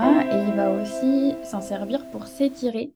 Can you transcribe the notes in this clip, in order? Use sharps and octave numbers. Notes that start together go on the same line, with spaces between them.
C4 E4 C5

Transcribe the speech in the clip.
Et il va aussi s'en servir pour s'étirer.